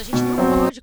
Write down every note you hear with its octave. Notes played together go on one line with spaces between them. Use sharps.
B2
F#3 C4